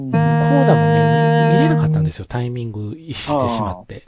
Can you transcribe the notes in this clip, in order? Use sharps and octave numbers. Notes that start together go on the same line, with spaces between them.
D#3 A#3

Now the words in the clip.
うんコーダもね見、見れなかったんですよ。タイミングしてしまって。